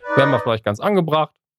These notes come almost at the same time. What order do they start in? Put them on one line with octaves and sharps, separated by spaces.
B4 D5 D#4 D#5